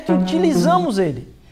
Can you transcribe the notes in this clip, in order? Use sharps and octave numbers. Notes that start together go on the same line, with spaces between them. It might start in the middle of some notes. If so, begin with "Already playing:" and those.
F#3
F3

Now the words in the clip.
que utilizamos ele.